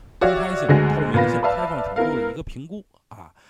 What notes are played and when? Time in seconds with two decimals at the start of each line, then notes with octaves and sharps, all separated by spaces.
0.21 F#4 G4 C#5 D5 E5 F5
0.69 D2 D3 G#3 F#4 G#5 A#6
1.14 A#2 B3 F4 B4 A#6
1.43 B4 D5 E5 F5 A5
1.96 B3 E4 A#4 F5